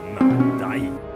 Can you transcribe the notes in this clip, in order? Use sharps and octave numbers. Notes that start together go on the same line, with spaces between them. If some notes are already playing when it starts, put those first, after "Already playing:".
C4
B2
C#4